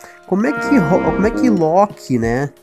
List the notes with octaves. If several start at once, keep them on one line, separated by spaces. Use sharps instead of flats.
A#3
C2
C2
G#2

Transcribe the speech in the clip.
como é que como é que Locke, né?